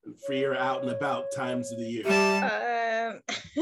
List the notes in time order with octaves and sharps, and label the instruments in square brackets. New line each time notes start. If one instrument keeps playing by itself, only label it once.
[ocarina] C#5
[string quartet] G3 A5 [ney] G4 [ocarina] E5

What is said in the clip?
freer out and about times of the year? Um,